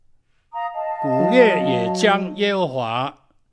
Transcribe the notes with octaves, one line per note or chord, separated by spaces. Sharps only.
F5 A#5 D#6
D#5 F5 A5
F#3